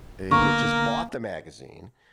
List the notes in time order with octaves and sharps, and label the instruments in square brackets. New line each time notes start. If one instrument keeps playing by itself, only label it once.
[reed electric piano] D3 B3 [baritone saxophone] A#3 [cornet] A#4 [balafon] C#6